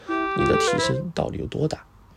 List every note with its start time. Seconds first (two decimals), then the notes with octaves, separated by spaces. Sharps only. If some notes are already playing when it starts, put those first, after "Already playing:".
0.08 E4 G4
0.38 F4 G4
0.53 G4 A4
0.68 F4 B4
0.78 E4 C5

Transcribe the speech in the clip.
你的提升到底有多大